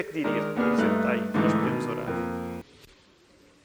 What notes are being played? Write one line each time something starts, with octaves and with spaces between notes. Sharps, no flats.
D#3 G#3 D4 A#4
D#2 B3 D4 G#4 F6
G2 A3 D#4 F#6
G#2 D3 E3 A3 D#4
B2 D#3
F2 A#3